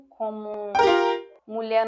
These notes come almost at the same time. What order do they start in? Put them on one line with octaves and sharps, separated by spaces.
G5 A#4 G4 F4